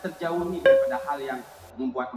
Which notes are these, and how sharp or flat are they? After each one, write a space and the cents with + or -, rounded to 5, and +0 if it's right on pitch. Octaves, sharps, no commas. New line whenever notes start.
C#5 -45